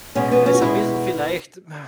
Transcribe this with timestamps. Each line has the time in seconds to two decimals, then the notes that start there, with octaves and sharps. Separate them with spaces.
0.15 B2 G#3 C#4
0.31 B3
0.46 C#4
0.55 F#4
0.62 B2 G#3 E4